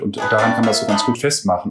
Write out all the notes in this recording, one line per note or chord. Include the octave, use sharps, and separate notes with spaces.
D4 G#4 B4
G3 D4 F#4 D5
A#3 F4 E5
D4 D#4 F5 B5